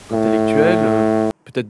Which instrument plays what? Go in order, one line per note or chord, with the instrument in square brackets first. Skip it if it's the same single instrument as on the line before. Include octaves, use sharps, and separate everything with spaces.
[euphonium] A2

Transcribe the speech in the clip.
intellectuel, peut-être